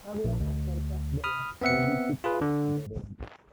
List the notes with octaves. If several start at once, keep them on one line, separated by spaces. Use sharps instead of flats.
A#1
D2
B5 D#6 F6
B3 C4 E5 F#5 C#7
F4 G#4 B4
D3